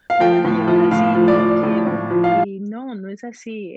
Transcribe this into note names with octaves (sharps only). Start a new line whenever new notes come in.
F5
F3 G5
A2
F3
A2 F5
F3
D5
F3
A2
A2
F3
F5